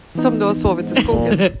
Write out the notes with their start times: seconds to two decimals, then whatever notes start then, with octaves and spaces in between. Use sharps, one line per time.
0.15 E3 B3 D#4
0.77 G#2
1.08 A#2